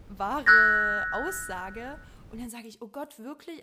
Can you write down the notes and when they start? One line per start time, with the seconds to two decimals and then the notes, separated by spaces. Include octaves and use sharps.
0.46 E6 F#6 G#6 A#6